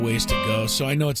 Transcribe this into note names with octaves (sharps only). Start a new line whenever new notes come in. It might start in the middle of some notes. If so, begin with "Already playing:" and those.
Already playing: E3 G#3 B3
C5 D5